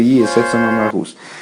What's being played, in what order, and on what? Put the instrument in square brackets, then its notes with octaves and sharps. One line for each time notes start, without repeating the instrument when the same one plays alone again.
[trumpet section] C#4 F4 C5